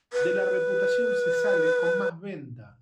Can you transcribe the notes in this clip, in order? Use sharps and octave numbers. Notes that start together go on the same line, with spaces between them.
B4